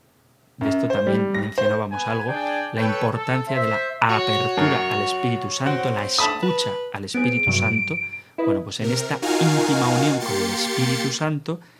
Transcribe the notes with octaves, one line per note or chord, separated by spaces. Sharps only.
F#2
C5
G3
A#6
C5
B3 B4 G#5
D4 G#4 D5 G5 G#5
A4 B4 C#5 G5
A4
C5 E5
F#4 C#5
F#2
C4 F#4
A5 B5 D#6
B4
B3 C4 G#4 D7
G2 C3 F#3
E4 B4 D#5
C3 A#4
D#4 F4 F#4 A#4 F5 G#5
A#3 G4 C6 A6 C#7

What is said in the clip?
de esto también mencionábamos algo, la importancia de la apertura al Espíritu Santo, la escucha al Espíritu Santo. Bueno, pues en esta íntima unión con el Espíritu Santo,